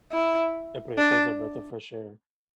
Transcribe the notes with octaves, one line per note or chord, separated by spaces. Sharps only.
E4
D4